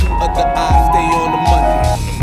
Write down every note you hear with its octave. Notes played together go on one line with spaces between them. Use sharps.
A#5
G#5
F#5
C#5 F5
F#5 A#5
F5 G#5
G#5 B5
G#5 B5
F#5 A#5
F5 G#5
D#5 F#5